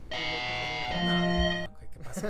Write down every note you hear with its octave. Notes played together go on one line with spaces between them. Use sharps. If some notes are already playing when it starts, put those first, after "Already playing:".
D#5 F#5
F3 D#5